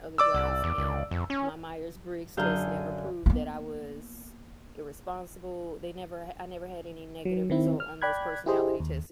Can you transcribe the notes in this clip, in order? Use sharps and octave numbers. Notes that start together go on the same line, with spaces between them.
D5 D6 E6
C2
E2
C#2
F2
C#4
F#2 D3 G#4 F5 G6
A#3 B3
F#3
D#3 C4 E4
F6
D5 G5 B5 F#6 G#6
E4 G4 G#4 C5 D#5
D#2